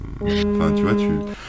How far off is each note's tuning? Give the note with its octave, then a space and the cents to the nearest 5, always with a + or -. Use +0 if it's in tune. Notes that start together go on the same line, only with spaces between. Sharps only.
G#3 -25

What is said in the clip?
Enfin tu vois, tu...